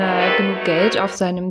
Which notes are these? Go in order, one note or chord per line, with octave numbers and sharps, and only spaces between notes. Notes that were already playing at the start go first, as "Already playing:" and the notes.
Already playing: E2 C3 D#3 G3 A#3
A4 B4
B2 F#3 A3
A#4 C5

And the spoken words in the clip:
er genug Geld auf seinem